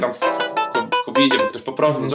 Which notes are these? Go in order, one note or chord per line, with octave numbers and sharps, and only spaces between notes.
C#3 E3 G3 C5
B4
A4
A#4
B4
C5
B4
C5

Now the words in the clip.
tam w, w, w COVID-zie, bo ktoś poprosił Mhm.